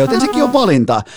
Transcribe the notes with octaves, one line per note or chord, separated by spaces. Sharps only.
C4
F#4
C4
G#4
B3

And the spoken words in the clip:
Joten sekin on valinta.